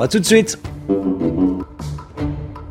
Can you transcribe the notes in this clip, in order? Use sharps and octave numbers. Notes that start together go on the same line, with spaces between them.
G2
F#2
E2
F#2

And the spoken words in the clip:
A tout de suite.